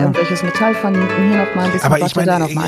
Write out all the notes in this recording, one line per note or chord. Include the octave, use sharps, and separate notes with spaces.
C#4 B4 D5
C#4
C#5
C#4 B4 D5
A3
G#2 C#5
B4
C#4 A4 C#5
A3 G#4 B4
G#2
C#5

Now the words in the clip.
irgendwelches Metall vernieten, hier noch mal ein bisschen Aber was, ich meine, da noch mal